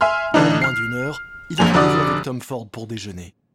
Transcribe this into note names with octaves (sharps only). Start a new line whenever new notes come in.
E5 G#5 C6 F6
D3 E3 D4 D#4
F6 C7
A#1 F2 A#2 G#5 F7
F1 D3 F#4 D5 D#6